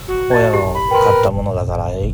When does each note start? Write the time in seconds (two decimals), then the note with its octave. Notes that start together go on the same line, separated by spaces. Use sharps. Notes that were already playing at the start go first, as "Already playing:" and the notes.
0.08 F#4
0.31 D5 D#5 A5
0.53 E4 G4
0.75 B5
0.91 A#4 B4 G5 C6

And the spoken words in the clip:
親の買ったものだから、